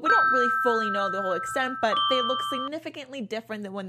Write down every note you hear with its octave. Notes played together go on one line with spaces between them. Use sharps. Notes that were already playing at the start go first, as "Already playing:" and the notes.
E6 G6
D6 G7